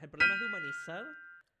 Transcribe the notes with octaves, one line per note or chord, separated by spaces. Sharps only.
F6 G6 B6 D#7